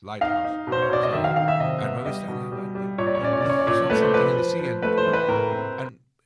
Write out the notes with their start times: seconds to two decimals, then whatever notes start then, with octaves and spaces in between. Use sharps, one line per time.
0.21 D#4 F5
0.45 D#4
0.67 B2
0.72 C5
0.82 C#5
0.89 B2 D5
1.03 D#5
1.13 D#3 E5
1.24 F5
1.36 D#3 F5
1.48 E5
1.60 C3 D#5
1.82 B3
2.05 G3 D#5
2.28 B2
2.52 G3
2.75 G3
2.98 A#2 C#5
3.07 D5
3.15 C#5
3.21 C#4 D5
3.33 C#5
3.41 D5
3.44 C#4 C#5
3.59 D5
3.67 A#2 C#5
3.90 A3 B4
4.03 C5
4.13 F3 B4
4.36 F3
4.59 F3
4.82 A3 B4
4.97 C5
5.06 E3
5.13 B4
5.28 A2 A#4
5.51 C4